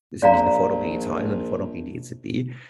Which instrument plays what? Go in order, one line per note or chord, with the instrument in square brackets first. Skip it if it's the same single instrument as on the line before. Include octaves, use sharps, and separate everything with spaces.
[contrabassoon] A#1 [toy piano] D5 F5 A#5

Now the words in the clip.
ist ja nicht eine Forderung gegen Italien, sondern eine Forderung gegen die EZB.